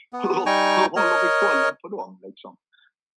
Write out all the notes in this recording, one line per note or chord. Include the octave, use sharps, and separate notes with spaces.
B3
G3 D#4 G5 G#5 A#5 C#6
A#4 C#5 D#5